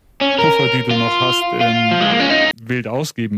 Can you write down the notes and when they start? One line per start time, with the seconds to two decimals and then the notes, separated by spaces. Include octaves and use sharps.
0.21 C#4
0.39 A#4
0.91 F4
1.61 F4
1.91 F3
2.00 G#3
2.11 A#3
2.19 C#4
2.30 D#4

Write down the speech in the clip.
Puffer, die du noch hast, ähm, wild ausgeben.